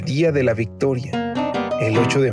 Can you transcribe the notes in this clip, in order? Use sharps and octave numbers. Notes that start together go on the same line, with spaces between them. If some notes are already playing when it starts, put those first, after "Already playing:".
A#3
C4 D4 D#4
G3 A#3 B3
D#5
C3 E3 G3 G#3 B3